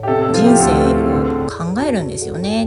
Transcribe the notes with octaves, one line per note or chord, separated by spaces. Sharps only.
G4
C3 A4
A4
F3 F4
G4
D2 A4
C4
D3